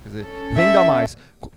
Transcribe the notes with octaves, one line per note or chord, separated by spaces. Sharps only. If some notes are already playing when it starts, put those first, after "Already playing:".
C#4 A4
E5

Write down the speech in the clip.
Quer dizer, venda mais.